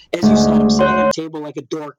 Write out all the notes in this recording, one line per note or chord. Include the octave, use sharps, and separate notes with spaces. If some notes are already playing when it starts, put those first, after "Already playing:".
D2 G#3
C#5 F#5 C6